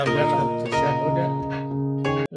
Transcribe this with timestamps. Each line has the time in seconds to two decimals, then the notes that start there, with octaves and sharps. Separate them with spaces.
0.06 A#2 A#4 D#5
0.40 A#2
0.66 C#5
0.72 C#3 A#4 D#5
1.06 C#3
1.39 C#3
1.71 C#3
2.04 D#3 G#4 C#5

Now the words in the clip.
علمه التشهد في